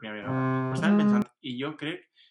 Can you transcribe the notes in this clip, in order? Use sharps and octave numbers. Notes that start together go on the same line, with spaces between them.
C3
G#3